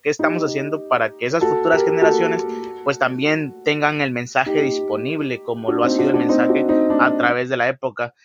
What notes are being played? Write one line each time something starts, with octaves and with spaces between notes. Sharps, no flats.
D#4 G4
F#4 A4
G4 A#4
F#4 A4
D#4 G4
D4 F#4
C4 D#4
D4 F#4
D4 F#4
C4 D#4
D4 F#4
C4 D#4
D4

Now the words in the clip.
¿Qué estamos haciendo para que esas futuras generaciones pues también tengan el mensaje disponible como lo ha sido el mensaje a través de la época?